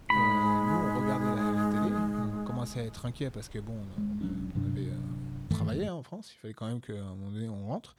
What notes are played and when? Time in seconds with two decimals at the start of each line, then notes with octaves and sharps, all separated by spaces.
0.10 G#2 G#3 B5
3.98 G#3
4.21 D1 F#3 C#4 D4
4.55 G2 C3 F#3 D4
5.50 G2 D#3 E3 A3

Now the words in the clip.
nous on regardait la, la télé, on commençait à être inquiet parce que bon, on, avait travaillait hein, en France, il fallait quand même qu'à un moment donné on rentre.